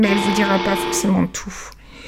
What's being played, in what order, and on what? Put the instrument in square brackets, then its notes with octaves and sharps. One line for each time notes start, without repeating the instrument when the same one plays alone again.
[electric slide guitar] F4 F#4 A4